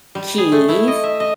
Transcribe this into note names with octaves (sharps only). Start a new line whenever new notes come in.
G3
G#4
A3
E4
D#5
E5
D#5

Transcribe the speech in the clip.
کیف؟